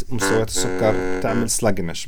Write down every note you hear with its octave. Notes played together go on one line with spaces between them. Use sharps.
G2
F#2
G2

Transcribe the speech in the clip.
مستويات السكر بتعمل سلاجنش